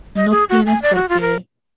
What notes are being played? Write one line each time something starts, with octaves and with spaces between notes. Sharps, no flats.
D#5
G#4
F#4
G#5
D5
F#4
F4
A#4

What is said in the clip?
no tienes por qué